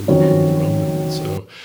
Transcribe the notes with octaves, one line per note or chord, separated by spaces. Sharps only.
F2 D#3 F#3 C#4